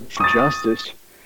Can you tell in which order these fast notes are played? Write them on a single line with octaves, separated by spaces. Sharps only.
C#6 D#6 A6